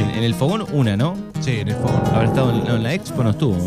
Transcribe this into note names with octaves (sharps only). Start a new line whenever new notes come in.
F1 C2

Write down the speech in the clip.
En, en el fogón, una, ¿no? Sí, en el fogón. Habrá estado en, no, en la expo, no estuvo.